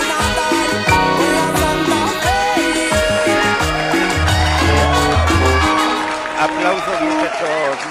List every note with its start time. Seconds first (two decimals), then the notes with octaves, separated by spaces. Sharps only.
0.89 F#2 A#5 D7
3.28 G#4
4.64 D3
5.39 C3
5.62 D#4
7.00 D#4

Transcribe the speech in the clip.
aplausos, muchachos.